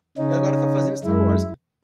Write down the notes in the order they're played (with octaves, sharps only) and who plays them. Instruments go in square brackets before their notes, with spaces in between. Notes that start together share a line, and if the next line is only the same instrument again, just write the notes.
[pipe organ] C#3 C#4 D#4
F#2 G#3 E4